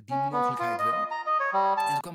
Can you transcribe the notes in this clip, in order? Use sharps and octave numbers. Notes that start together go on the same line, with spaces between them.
C#4
B3
F4
D#5
D#5
A#5
D#5
C#5
G3
A5